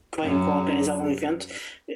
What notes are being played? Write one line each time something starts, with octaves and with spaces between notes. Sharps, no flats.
F#2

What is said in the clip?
bem, vão organizar um evento,